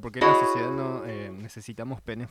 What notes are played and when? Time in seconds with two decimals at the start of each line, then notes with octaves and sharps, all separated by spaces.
0.21 E4 F#4 G#4 C#5 D#5 A5